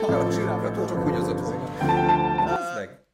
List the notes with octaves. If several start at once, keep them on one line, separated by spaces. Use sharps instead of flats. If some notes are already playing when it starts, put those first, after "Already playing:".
Already playing: A4
A1 A2 F3
G1 G2 F3
D2 D3 F3 G5
A5
G5
A5
A5